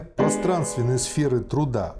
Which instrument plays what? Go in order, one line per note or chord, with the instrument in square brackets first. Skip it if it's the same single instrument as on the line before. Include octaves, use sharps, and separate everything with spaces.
[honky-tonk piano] G#3 B3 D4 G4